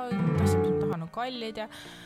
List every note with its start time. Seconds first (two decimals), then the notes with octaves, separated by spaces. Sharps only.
0.11 G3
0.19 E3
0.27 D3
0.35 F#2
0.42 G3